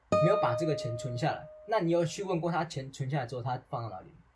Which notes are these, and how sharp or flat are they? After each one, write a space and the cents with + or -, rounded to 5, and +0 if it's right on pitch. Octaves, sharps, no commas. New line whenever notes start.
D#5 -20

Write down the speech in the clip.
没有把这个钱存下来，那你有去问过他钱存下来之后他放到哪里？